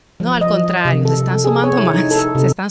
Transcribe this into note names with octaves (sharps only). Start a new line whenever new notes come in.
F3
D#5
C3
A4
G#4
C#5
E4
D#4
A4
C3